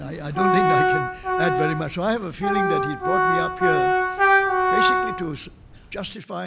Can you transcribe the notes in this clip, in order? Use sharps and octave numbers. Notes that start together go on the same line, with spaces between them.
F#4
F#4
G4
F#4
F#4
G4
F#4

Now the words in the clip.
I, I don't think I can add very much. So I have a feeling that he brought me up here basically to justify